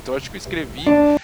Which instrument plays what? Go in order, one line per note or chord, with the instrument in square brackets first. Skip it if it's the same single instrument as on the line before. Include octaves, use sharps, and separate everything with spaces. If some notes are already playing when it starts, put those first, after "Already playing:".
[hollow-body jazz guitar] D4